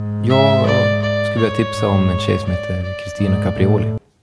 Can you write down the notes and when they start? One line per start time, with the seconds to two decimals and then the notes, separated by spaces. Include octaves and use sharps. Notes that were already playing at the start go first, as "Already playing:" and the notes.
Already playing: G#2
0.29 E5
0.66 D5
1.01 D5
1.38 C#5
1.74 G#2
2.46 D5
2.82 D5
3.18 G#2
3.55 A2